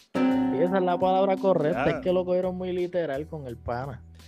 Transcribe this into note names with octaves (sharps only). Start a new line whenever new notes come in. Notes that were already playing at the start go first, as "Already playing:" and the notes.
F#3 C4 D4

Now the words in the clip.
Sí, esa es la palabra correcta. Ya. Es que lo cogieron muy literal con el pana.